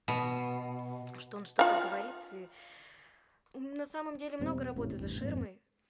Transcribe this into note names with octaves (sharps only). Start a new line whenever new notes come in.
B2
F4 F5
E2 B2 G3 C4
G#1 A2 C3 C#4
A1 E2 G2 B2
F2 G#2 A#3 C4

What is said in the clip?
что он что-то говорит. И на самом деле много работы за ширмой,